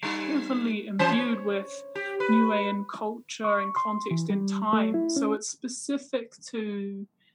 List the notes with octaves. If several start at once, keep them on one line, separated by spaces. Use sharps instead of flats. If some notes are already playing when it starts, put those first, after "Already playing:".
G3 D#4
E3 C#4 C5
C#5
G4
B4
C#6
C6
E3
G3
A3
E4
C#4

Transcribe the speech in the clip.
heavily imbued with Niuean culture and context and time. So it's specific to